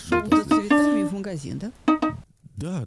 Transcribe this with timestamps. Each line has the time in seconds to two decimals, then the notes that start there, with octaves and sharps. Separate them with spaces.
0.12 F4
0.32 D#4
0.51 D#4
0.70 D4
1.88 D#4
2.02 D#4